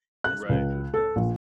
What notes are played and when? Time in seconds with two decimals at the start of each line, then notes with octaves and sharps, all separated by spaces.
0.24 F#6
0.49 C#2
0.94 A4
1.16 A#1